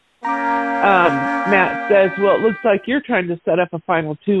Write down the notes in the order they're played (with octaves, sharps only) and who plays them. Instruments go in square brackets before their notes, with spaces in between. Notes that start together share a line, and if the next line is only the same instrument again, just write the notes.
[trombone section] A#3 [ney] C#4 [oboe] G4 [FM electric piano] A#5 D6